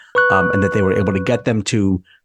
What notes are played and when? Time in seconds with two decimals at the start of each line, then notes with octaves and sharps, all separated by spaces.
0.15 B4 C#6 F#6